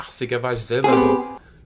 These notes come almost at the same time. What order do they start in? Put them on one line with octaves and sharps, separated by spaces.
G#4 C4 G4 B3